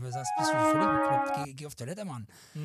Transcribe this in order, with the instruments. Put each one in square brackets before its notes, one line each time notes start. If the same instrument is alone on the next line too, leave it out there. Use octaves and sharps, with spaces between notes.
[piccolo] F#5
G#5
[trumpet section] D#4 [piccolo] A#5
[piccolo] A#5
[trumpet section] C#4 [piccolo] C#6
[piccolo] G#5
G#5
F#5